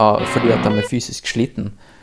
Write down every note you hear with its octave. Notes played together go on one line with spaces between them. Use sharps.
F#3 C4
B1 A2
B4